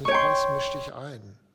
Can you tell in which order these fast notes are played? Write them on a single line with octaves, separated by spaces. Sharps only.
C#6 C#5 G5 C6